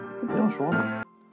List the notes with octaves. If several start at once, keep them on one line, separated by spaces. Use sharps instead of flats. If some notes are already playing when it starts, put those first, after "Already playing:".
Already playing: A#2 G3 D4 G6
D3 G3 A#3 D4
A2 A3 C4 F6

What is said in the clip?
这不用说嘛。